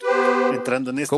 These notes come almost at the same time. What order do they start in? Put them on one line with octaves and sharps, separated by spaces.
B4 G4 C5 B3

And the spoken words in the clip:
entrando en esto.